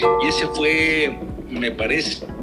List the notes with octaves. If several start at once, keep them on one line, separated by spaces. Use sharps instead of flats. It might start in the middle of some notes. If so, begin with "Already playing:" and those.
F#4 A#4 F5 A5 D6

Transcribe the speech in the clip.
y ese fue me parece